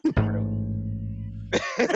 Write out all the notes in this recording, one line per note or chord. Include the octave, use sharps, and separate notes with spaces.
A1 G#2 A3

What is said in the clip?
Really.